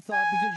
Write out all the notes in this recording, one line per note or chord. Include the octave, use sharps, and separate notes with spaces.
G#5